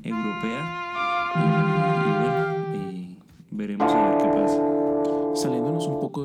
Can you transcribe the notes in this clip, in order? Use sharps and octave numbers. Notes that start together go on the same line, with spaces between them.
F4
F5 D6
D#3 E3 G4
D3 E3 F3 D4